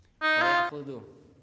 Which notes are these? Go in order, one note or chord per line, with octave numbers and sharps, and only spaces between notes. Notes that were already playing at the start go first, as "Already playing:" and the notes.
D#4
F4